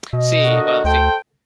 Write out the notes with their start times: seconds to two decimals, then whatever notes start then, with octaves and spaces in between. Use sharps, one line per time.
0.13 B2 D#5
0.43 D3 A#3 F#4
0.84 D2 A4 C5 G5